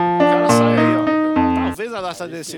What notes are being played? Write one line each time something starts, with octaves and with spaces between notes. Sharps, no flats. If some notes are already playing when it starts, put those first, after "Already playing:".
Already playing: F3
D4
A#2
D#4
D#4
F2